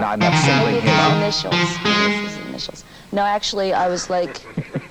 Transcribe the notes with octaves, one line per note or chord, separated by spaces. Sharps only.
F3
D#3
C#3
D#3
F3
G#3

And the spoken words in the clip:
not- I'm not singling Maybe it's him his out. initials. Maybe it's his initials. No, actually, I was like,